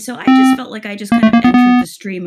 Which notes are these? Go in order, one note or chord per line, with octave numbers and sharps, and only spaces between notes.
C4
A#3
A3
A#3
B3
B3